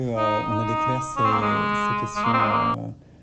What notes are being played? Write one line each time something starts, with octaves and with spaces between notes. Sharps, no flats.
D#4
D#4
C#4
C4
A#3
G#3
G#3
A#3
C4
G#3
A#3